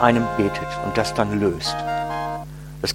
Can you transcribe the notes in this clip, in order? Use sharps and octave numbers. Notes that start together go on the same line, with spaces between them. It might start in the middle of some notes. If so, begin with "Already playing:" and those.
Already playing: G#3 F4 C5 F5
G#3 F4
A#3 D#4 D#5 G#5
F5 A#5
G#5 C6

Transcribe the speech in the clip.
einem betet und das dann löst. Das